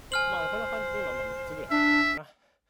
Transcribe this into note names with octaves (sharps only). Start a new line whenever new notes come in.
C5 G#5 F6 F#7
D4 E5